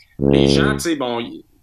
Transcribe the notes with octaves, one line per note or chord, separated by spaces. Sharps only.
C#2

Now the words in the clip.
les gens, tu sais, bon,